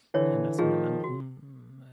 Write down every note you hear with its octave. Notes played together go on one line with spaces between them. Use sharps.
D3 E3 C#5
D#3 F3 G#4
F#4